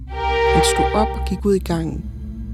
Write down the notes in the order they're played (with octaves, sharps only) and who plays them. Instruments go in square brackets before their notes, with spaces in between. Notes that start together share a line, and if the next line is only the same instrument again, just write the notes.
[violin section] G4 A#4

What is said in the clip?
Han stod op og gik ud i gangen,